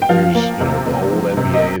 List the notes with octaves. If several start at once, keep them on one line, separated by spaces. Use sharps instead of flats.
G5
F3 F5
A#3
C3
C3
F3
C3
D#5